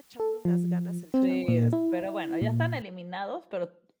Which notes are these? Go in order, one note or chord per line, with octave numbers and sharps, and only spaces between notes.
A4
F3
C4
A#2
E4
A#2